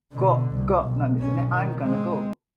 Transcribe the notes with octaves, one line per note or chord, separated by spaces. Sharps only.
B2 D3
C2
B1
B1 C#4
D#3
G#3 C4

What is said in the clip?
go, go なんですよね。I'm gonna go。